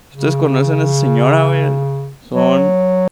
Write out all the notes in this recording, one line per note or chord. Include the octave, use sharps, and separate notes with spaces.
C#3
F#3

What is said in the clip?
Ustedes conocen a esa señora, güey, son